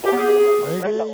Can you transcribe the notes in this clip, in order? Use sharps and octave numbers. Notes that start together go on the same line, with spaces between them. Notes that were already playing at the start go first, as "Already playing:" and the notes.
G4
B3
G#4